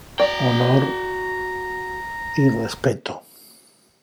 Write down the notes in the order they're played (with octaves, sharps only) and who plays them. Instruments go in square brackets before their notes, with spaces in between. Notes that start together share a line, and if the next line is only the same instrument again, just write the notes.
[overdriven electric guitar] F#4 G5 [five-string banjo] D5 [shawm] A#5